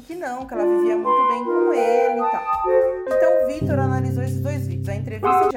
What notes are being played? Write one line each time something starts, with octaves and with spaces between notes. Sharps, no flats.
D4 F4 D5
B4 G5 B5 C6
D#4 F4 A#4
A#4 B4 F5 G5
G5 A5 D#6
F#4 A4 C5 G5
C5 D#5
G2 C3
G4 G#4 F#5 C6 D#6 E6